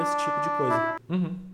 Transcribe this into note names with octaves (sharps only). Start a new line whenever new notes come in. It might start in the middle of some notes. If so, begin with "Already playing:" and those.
Already playing: D4
E4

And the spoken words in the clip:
esse tipo de coisa. Uhum.